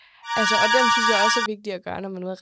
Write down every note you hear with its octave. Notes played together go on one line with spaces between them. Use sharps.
A#5 D6 F#6 G#6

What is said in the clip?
Altså, og den synes jeg også er vigtig at gøre, når man er ude at